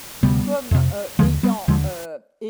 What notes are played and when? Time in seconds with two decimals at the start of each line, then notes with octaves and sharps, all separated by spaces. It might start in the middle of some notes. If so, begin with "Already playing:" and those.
0.23 D2 C3 G3 B3
0.71 F2 C3
1.19 D#2 D3 F3 G#3
1.43 G3 B3
1.68 D#2 D3 F3 G#3